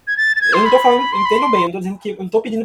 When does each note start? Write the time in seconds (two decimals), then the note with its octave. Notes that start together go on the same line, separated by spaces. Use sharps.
0.07 G#6
0.17 A6
0.36 A6
0.41 G#6
0.53 C6
0.65 B5
1.13 C6
1.25 B5
1.38 C6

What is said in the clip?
Eu não tô falando, entendam bem, eu não tô dizendo que eu não tô pedindo